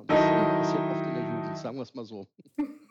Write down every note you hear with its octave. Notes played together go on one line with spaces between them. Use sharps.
D#3 F#3 D#4 E4 A4 D#5